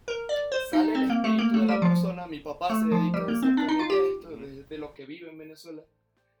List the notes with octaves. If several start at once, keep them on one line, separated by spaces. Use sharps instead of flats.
A#4
D5
C5
D#4
C4
A#3
A3
A#3
A3
G3
F3
A3
F3
G3
A#3
C4
D4
D#4
F4
G4